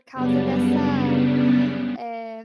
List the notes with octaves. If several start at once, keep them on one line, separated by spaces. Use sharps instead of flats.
F#2 C#3 G3 B3 D4